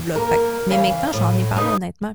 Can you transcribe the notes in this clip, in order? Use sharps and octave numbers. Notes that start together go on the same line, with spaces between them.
A#3 A#4
C#3 E3 F5
A2
C#3 B3 D#4